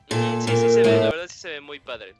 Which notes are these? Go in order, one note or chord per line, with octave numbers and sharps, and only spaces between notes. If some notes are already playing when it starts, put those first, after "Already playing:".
A#2 A4
A#2 A#3
A2 A3